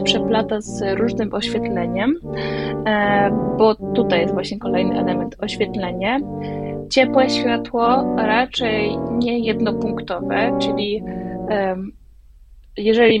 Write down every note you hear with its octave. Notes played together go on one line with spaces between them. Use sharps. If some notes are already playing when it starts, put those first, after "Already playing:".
Already playing: F#2 D3 G3 C#4
A#1 A#2 G3
A#1 A#2 A#3
D2 D3 A#3 D4 G4
D2 C#3 E3 G3 B3
F#2 D3 G3
G2 D3 A#3 D4
B1 A#2 F#3
G2 D3 G3 A#3
A#2 A#3 D4
G2 F#3 B3 D4
E2 B2 A#3 C#4 E4
F#2 D3 A#3
B2 G3 C#4
A#1 A#2 F#3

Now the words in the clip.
przeplata z różnym oświetleniem, e, bo tutaj jest właśnie kolejny element oświetlenie. Ciepłe światło, raczej nie jednopunktowe, czyli jeżeli